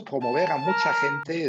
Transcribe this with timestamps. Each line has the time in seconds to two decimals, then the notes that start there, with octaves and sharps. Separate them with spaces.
0.22 A5
0.66 A#4